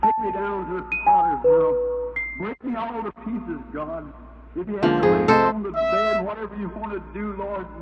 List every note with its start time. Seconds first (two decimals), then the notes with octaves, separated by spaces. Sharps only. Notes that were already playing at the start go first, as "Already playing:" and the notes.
0.03 A5
0.92 D#7
1.07 G#5
1.44 B4
2.16 C7
4.83 D3 F3 G#3 A#3
5.03 F2 G#2 G#4
5.28 C3 A4 C5 D#5
5.76 E5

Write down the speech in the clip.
Take me down to the potter's house. Break me all to pieces, God. If you have to lay me on the bed, whatever you want to do, Lord,